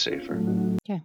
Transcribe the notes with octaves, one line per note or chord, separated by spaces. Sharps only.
C#4 F4
A2 F#3 A3 C#4 F4
D#4 F#4